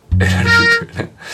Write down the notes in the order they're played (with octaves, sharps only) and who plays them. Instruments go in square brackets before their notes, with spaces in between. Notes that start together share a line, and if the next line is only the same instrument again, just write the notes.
[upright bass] F#2
[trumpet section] A#4